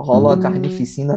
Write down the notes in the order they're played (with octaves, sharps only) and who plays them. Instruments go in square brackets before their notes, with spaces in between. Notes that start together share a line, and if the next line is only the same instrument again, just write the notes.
[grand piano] G#2
A2
F#3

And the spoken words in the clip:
rola uma carnificina